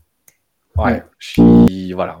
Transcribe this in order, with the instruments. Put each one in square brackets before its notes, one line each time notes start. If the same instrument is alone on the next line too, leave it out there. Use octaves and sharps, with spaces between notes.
[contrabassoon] A#1